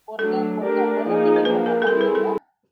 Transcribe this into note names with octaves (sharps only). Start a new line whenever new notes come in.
F#3 A3 D4 A4
A3 D4 G4 A#4 D5
F3 A#3 D#4 G#4
C5
F3 A#3 D4 B4
A#4
A4
G3 C4 E4 G#4 A#4
B4
A4